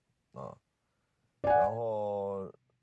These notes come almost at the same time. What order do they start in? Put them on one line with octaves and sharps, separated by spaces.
D5 G#5 F#5